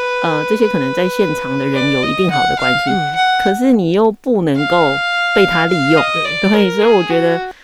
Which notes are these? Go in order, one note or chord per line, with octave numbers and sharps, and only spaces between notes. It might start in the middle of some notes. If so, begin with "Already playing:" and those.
Already playing: B4
B4
D5
D#5
F#5
F5
F#5
F#5
F5
F5
D#5
D5
A#4
G#4
F#4